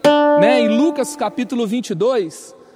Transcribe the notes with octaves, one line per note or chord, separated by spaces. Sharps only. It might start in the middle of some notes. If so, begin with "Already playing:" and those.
D4